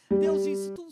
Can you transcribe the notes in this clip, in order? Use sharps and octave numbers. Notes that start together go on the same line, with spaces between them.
G3